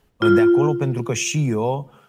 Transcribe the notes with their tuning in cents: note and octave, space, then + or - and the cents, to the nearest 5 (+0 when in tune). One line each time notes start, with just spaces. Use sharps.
F4 -15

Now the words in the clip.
de acolo, pentru că și eu